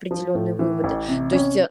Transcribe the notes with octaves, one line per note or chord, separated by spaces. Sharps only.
F3
A2
E3
A1
C3
C#4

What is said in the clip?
определенные выводы. То есть э,